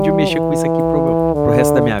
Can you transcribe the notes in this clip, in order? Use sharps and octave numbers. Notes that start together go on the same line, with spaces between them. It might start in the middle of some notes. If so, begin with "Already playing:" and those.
Already playing: G3
E3
D3